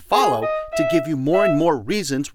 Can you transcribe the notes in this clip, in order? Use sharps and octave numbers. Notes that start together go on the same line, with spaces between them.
G#4
D#5
E5
E5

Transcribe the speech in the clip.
follow to give you more and more reasons